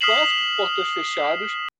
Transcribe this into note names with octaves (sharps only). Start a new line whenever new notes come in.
D#6 F6 B6 C7 E7 F#7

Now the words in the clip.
clássico portões fechados,